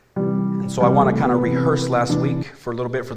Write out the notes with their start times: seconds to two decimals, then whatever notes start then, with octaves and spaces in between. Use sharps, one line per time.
0.16 C3 E3 G3
0.81 C3 E3 G3
1.02 A3
1.24 B3
1.45 C3 E3
2.09 C3 E3 D4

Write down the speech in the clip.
And so I want to kind of rehearse last week for a little bit for